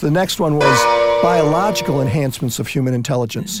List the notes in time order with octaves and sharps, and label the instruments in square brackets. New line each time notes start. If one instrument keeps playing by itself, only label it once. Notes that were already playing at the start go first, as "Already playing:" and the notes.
[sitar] A#2 B4